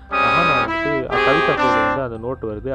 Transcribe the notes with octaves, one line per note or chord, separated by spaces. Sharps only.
G3 G#3 C4 C#4 D#6
E4
A3 C4 G4 G#4
C4 D4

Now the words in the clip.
அஹானா வந்துட்டு கவிதா கையில் வந்து அந்த நோட் வருது.